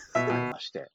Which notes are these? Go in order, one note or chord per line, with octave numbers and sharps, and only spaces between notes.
B2 E5
B2